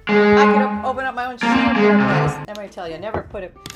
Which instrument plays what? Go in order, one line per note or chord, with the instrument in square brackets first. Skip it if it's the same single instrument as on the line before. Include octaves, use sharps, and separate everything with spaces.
[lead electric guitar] G#3
A#3
C4
A#3
G#3
C3
D3